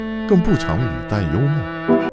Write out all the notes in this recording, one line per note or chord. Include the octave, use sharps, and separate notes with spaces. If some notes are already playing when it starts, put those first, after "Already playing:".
Already playing: A3
E3
E3
G3 B3 E4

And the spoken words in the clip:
更不常语带幽默。